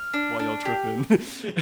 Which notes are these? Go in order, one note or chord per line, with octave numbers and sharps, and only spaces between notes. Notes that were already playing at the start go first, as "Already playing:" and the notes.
Already playing: F6
D4
D4
G4